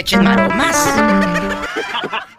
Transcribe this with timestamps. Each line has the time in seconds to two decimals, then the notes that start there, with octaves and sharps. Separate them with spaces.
0.13 G3 A#3
0.25 A#3
0.38 E4
0.50 E4
0.62 C#3 E4
0.74 E3 D4
0.86 C#4
0.94 A3 D4
1.09 G3
1.26 F3
1.42 G3